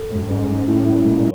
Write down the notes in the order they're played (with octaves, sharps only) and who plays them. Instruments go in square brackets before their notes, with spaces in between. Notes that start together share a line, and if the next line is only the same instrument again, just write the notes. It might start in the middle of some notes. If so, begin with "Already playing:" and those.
Already playing: [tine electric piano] A4
[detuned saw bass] F#2 [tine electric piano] G#3
[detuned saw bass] G2
[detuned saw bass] G#2 [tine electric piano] C#4
[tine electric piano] C#4
[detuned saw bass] A2 [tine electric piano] E4
[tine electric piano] E4
[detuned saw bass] A#2 [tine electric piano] G#3